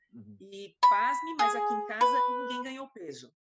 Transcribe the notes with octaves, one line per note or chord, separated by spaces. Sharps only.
B5
G#4
B4